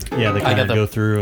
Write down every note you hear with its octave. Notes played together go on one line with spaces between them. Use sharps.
C3 E3 G#4 A4
D3 C4 D#6 C#7
D#4 F4 F#4 G#4
G6 G#6